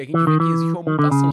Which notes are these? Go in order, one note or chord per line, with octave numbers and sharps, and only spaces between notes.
E3
D#3
E3
D#3
D3
C#3